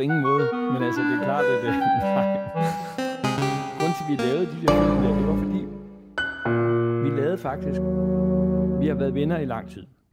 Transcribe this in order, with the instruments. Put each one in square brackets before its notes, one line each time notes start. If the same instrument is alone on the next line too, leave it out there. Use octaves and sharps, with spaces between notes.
[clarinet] F#5
C#6
A#4
B3
E4
D4
G3
B4
C#4
G5
G3
E3
[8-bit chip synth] C4
C3 G#3 G#4
C#3 G4
G4
A#3
[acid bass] A1 [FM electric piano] D3 F3 G#4 [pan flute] G3 [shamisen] D5
[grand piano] F#6
A#2
[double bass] D#2 F#3